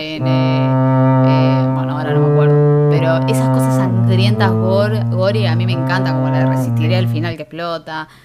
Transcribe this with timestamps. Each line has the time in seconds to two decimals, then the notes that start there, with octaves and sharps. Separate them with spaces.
0.20 C3
2.04 D3
2.96 C3
3.88 A#2
4.34 A2
4.81 A#2
5.27 A#2
5.72 C3
6.65 A#2